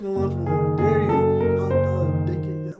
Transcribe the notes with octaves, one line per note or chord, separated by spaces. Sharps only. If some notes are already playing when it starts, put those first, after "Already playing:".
F#1
D#3 G#4
F#1 G#4
F#2 A4
F#1 A#4
F#1 C5
D#3
D#3